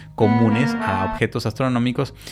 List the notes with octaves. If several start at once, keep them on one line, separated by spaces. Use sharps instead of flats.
B3
A#3
A3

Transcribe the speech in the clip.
comunes a objetos astronómicos.